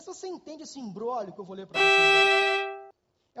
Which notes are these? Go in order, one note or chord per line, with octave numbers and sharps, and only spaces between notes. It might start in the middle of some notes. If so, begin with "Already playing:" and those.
G4 E5